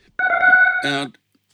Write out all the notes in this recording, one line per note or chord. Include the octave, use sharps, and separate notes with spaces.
F#5
F5
F#5